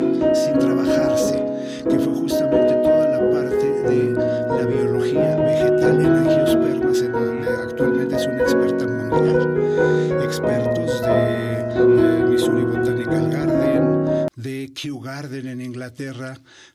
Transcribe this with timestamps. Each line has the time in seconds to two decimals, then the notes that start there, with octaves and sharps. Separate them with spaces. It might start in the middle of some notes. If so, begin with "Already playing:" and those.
Already playing: C#3 F#3 B3 E4
0.21 D#4
0.54 C#3 F#3 B3 C#4
0.87 D#4
0.96 C#4
1.04 D#4
1.20 C#3 G#3 B3
1.86 C#3 G#3 B3 E4
2.30 D#4
2.52 B2 G#3 B3 D#4
2.85 D#4
3.18 B2 G#3 B3 F#4
3.51 G#4
3.84 A#2 F#3 B3 F#4
4.17 D#4
4.50 A#2 F#3 B3 A#4
4.72 G#4
4.94 F#4
5.15 D#3 G#3 B3 D#4
5.38 D#4
5.60 F#4
5.82 D#3 G#3 B3 F#4
6.04 E4
6.25 D#4
6.47 B2 A#3 E4
6.81 F#4
7.14 B2 A#3 A#4
7.46 B4
7.79 C#3 F#3 A#3 B4
8.13 D#5
8.39 B4
8.45 C#3 F#3 A#3 C#5
9.12 D#3 F#3 B3 A#4
9.33 B4
9.56 G#4
9.77 D#3 F#3 B3 B4
10.10 C#5
10.43 A#2 G#3 B3 D#5
10.66 D#5
10.88 B4
11.02 E5
11.09 A#2 G#3 B3 D#5
11.76 A#2 F#3 B3 F#4
11.97 E4
12.19 F#4
12.41 A#2 F#3 B3 E4
12.74 F#4
13.07 D#3 F#3 B3 E4
13.40 E4
13.48 D#4
13.54 C#4
13.62 D#4
13.73 D#3 F#3 B3 C#4
14.07 D#4